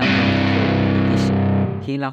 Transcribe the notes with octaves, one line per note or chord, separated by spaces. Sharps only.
G2 C3